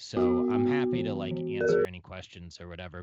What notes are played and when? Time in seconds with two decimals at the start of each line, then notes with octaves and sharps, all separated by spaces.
0.17 B3 F#4
0.55 B3
0.93 E3
1.31 E3
1.61 A#4
1.69 E3 G#4